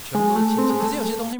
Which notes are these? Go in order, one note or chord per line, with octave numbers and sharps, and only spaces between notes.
G#3
A3
C4
G#3
A3